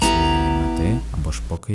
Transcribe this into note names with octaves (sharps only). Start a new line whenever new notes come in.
A1 B3 E4 G4 A#5